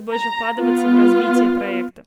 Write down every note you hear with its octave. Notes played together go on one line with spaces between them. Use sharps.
A#5
B3 F4